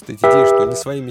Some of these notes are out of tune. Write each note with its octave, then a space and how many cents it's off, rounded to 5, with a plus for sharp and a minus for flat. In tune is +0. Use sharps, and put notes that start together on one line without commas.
G4 +30 B4 -30 E5 +0